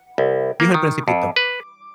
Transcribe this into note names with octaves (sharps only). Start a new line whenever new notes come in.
C2
A#3
D#3
F2
B4